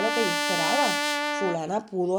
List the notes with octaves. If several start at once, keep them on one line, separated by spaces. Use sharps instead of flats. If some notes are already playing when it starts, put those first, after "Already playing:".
Already playing: D4